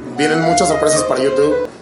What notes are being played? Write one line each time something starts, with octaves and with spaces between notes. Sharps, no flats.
F#5
F5
D#5
C5
C5
B4